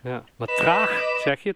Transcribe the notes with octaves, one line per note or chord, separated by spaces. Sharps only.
B4 D#5 E7
B4 D6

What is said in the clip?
Ja. Maar traag, zeg je?